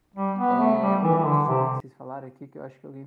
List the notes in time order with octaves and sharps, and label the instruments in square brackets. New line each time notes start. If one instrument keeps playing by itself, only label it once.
[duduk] G3
B3
A3
G3
E3
E3
D3
C3